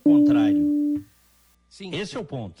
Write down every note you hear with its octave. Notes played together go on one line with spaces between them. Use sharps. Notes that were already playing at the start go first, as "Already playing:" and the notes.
D4